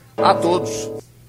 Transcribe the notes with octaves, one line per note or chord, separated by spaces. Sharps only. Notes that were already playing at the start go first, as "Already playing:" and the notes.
A2 D3 G#3 B3